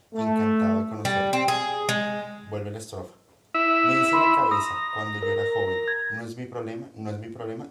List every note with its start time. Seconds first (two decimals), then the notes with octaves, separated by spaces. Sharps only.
0.15 A3
1.05 G3
1.33 C4
1.48 G#4
1.89 G#3
3.55 E4 E5
4.13 B5 C6
4.51 A#5 D#6
5.23 A#4
5.88 G#6